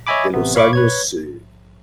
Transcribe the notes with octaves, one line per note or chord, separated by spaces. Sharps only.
C#5 D#5 E5 G#5 B5 D6
A1 C3 B3
C#5 F5 B5 C#6 D6
B4 C#5 G#6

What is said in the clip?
de los años